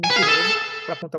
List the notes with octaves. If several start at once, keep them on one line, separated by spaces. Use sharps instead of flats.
G#5
B4
F5
G#4
A4